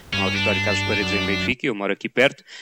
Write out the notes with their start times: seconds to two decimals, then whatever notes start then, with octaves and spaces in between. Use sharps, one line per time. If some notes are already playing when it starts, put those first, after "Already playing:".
0.13 G2 C#4
0.35 D4
1.02 F#2